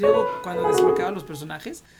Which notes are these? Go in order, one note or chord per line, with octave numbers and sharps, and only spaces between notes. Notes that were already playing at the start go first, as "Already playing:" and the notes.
C#5
B4
B4
G#4
F#4
G#4